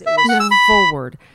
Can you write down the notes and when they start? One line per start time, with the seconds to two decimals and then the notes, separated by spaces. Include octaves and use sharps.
0.06 E5
0.18 B5
0.29 F#5
0.40 E6
0.51 B5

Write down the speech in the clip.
It was No. forward.